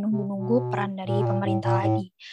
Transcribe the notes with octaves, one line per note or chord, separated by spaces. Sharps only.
C3
B2
A#2
B2
A#2
A2
A#2
A2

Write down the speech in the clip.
nunggu-nunggu peran dari pemerintah lagi.